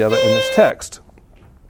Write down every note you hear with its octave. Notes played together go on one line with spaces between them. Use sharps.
C5